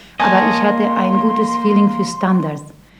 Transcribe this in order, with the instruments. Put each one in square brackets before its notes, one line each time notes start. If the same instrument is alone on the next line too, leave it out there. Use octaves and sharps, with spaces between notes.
[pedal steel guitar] A#3 C#5 D#5 [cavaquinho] G#5 A5 [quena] C6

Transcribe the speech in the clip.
aber ich hatte ein gutes Feeling für Standards.